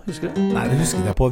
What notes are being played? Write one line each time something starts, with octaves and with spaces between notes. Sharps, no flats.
D#3
E2
G3
A#3
B2
D#2
F#3